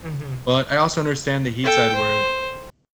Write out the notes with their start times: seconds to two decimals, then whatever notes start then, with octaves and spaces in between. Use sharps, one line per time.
1.63 A4 G5
1.95 C5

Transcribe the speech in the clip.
Mm-hmm. But I also understand the Heat side where